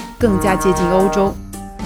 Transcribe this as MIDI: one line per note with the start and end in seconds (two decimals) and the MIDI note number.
0.25 1.27 51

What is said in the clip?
更加接近欧洲。